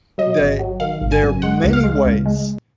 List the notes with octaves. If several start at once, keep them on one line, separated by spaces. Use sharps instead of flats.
F#3 D#5
G#1
F#3
D#3 F5
G#1
G#5
F#2
G#3 F#5
C#2
F5
G#3
C#2
G#3